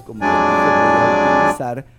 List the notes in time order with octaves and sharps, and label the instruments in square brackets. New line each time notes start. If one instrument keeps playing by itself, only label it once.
[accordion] F2 F#3 G#3 D4 D5 G#5